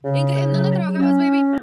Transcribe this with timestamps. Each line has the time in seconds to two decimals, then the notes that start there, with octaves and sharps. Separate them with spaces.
0.03 C#3
0.50 F#3
0.95 C#4